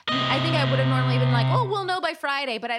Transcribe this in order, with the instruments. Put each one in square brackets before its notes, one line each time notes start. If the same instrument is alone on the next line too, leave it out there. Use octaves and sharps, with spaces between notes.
[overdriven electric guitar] C3 D#5